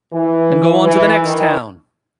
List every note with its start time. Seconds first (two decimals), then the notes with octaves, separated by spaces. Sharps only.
0.12 E3
0.84 E3
1.23 D#3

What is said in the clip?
and go on to the next town